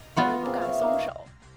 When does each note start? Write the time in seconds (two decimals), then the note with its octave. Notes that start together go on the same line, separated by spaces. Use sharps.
0.16 B3 F4 F#4
0.43 A#3 C4 G#4
0.62 C#5 E5 F5
0.82 A#3 D#4 E6